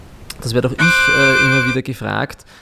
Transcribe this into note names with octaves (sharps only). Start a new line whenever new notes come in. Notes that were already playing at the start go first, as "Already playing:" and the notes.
C5 D6 F#6